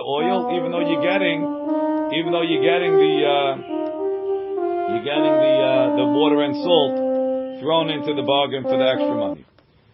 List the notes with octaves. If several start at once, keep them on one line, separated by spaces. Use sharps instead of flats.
B3
C4
D4
D4
D#4
F4
G4
G4
F4
D#4
G4
G4
F4
D#4
D4
C4
D4
C4
D4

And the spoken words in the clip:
oil, even though you're getting, even though you're getting the, uh, you're getting the uh, the water and salt thrown into the bargain for the extra money.